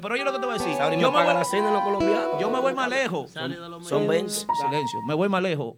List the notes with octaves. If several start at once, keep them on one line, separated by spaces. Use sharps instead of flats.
G4
B3 C#5 G#5 A5
B5
F4 G5
E4 F#4 B4
G#3
A#5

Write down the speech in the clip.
Pero oye lo que te voy a decir. Sauri me yo me paga voy, la cena en los colombianos. yo me voy más lejos. Son, son 20. Silencio, me voy más lejos.